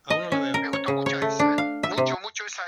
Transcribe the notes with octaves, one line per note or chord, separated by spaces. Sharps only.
D#5
C#4
A#4
C#5
C#3
C#5
A3
D4
F5
E5
C3